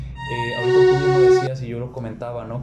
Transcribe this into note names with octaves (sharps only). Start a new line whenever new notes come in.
A#5
F#4
F#4